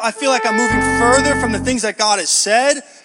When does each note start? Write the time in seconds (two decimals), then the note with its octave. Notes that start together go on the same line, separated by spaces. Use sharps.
0.18 A4
0.70 F#1 C4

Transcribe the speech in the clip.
I feel like I'm moving further from the things that God has said.